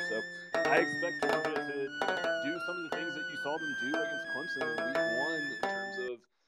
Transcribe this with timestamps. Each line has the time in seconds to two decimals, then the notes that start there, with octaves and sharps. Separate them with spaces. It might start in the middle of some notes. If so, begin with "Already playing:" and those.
Already playing: F3 A6
0.54 E3 A#6
0.65 D#3
0.77 D3
1.22 D3 A6
1.29 E3
1.33 D#3
1.45 D#3
1.55 D3 G#6
1.90 F#6
2.02 G3
2.08 F#3
2.17 F3
2.24 E3
2.58 F6
2.92 F3 F#6
3.59 G6
3.94 E3
4.27 G#6
4.61 D#3
4.78 E3
4.95 E3 A6
5.63 G3 A6